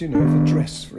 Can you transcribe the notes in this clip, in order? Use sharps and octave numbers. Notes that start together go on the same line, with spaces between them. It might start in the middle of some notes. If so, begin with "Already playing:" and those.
D#3 B3 D4